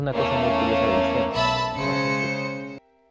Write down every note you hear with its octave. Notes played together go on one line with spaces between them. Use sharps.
E2 A3 A#3 C#4
B1 E5 A5 B5 E6
C#3 G#3 C5 C#7